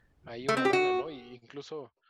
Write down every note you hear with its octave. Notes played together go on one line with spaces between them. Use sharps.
A3
C4
G4
F#4